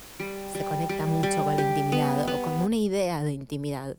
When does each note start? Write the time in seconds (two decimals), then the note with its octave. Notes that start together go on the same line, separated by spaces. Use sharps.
0.20 G3
0.55 G3
0.89 G3
1.23 G3
1.58 G4
1.92 B3
2.28 B3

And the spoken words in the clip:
se conecta mucho con la intimidad o con una idea de intimidad.